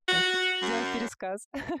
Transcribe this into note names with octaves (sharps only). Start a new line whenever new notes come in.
F#4
F#2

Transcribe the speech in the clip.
пойти. Сделать пересказ.